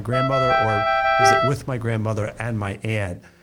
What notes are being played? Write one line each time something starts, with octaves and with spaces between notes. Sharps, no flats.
E5
E5
G5
E5
G5
E5
G4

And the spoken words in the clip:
grandmother or visit with my grandmother and my aunt